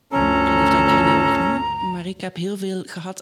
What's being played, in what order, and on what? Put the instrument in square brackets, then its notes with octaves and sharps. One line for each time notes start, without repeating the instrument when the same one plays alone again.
[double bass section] D2 G2 F3 [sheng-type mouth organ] C#4 [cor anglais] A4 [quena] A#5